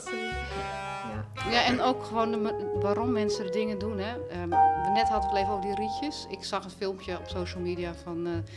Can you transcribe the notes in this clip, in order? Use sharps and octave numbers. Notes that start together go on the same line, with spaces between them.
F#4
G3
C4
F2
G#4
B4
A#4 G5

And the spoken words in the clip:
Ja. Ja, en ook gewoon de, waarom mensen de dingen doen. Hè. Ehm, we net hadden we het even over die rietjes. Ik zag een filmpje op social media van eh,